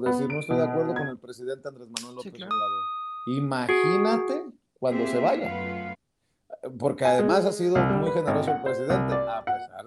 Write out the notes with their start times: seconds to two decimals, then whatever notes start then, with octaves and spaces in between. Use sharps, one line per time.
0.06 B3
0.30 D7
0.50 B2
0.96 G#6
2.51 D#6
3.69 F#4 G#4
4.88 A#3 C4 F4 G4 G#4 E5
5.41 F#2 A3 B3 F4 B4 F5
7.05 G#5
7.19 G#3
7.75 C2
7.90 G3
8.07 B4
8.27 G#1
8.48 F#5
8.66 C5
8.90 C2
9.12 D5
9.47 F#5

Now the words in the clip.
decir no estoy de acuerdo con el presidente Andrés Manuel López sí, claro. Obrador. Imagínate cuando se vaya. Porque además ha sido muy generoso el presidente, a pesar